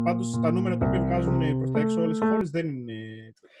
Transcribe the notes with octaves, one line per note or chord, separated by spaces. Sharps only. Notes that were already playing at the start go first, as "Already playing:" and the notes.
Already playing: A#2
A#2
C2
C3
A3
A3